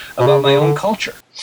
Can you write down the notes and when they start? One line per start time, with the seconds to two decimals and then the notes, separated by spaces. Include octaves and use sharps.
0.20 B2
0.27 C#3
0.44 C#3
0.60 D3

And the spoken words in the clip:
about my own culture.